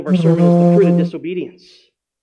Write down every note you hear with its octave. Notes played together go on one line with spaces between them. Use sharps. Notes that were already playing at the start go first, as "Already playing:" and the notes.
F#3
F3
E3
F3
F3